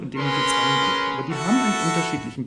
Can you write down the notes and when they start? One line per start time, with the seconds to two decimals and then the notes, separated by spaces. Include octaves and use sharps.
0.16 C#4 G#4 A#4 B4 C6
1.30 E4 F#4 A4